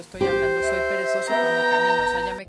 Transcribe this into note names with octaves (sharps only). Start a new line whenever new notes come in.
G4 C5
E5
B3 G5 A#5